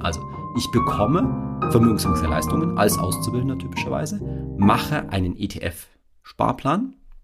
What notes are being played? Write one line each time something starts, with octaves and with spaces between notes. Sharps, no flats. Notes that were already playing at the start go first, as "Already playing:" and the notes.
Already playing: C#2 B2 G3
C6
G2 D#3 F#3 C6
C6
E1 D2 C3 C#6
D#6
D6
C#2 B2 G#3 C4
F2 C3 D#3 D#6
D#6
E1 D#2 D#3 D6
C6
G#2 F3 A#3 D6
G#1 G2 E3 G3 C4 C#6
C6
F2 C#3 F#3
G#2 D#3 G#3 A#5
C2 C3 D#3 G3
F#2 D#3 G#3 C#4 A5